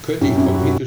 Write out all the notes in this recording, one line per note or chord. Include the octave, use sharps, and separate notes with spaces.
F#2 G4
F#2 E4
F#4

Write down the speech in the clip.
könnte ich Trompete